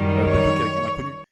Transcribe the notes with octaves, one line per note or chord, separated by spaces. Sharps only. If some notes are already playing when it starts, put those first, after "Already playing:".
Already playing: F#2 D#3 G3
C#5